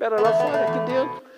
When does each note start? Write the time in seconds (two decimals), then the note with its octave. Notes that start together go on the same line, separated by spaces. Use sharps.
0.18 B3
0.25 E2 A3
0.40 B3
0.47 B2
0.54 A3
0.67 E2
0.89 B2